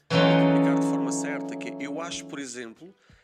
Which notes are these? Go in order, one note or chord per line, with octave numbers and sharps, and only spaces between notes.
E3 F#3 A3 C#4 D#4 F4